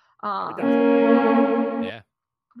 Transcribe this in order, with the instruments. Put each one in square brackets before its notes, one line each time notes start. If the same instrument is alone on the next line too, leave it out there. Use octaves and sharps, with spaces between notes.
[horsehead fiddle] A#3 C#4